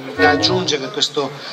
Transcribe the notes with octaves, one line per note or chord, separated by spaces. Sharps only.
F#2 F#4
F#2
G#2
B2